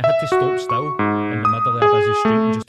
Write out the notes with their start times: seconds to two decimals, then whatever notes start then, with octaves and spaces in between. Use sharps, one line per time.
0.04 E5
0.32 F#4
0.69 C#6
0.99 G#2
1.45 D#6
1.82 G#4
2.25 A3